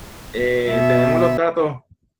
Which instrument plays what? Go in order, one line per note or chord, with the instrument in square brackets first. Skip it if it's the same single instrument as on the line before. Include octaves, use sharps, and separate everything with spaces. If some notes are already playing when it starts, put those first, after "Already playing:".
[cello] B2 E5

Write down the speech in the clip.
eh, tenemos los datos